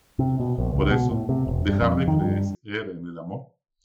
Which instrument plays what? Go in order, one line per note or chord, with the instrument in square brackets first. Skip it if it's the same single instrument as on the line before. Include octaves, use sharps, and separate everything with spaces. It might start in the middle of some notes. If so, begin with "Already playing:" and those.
[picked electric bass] C3
B2
A#1
C#2
B2
A2
C3
E1
G2
F2
D#3
G2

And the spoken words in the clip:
Por eso, dejar de creer en el amor